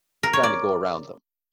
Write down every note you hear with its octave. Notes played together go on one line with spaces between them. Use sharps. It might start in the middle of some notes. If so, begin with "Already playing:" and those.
A#4
C#5
D5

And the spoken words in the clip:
trying to go around them.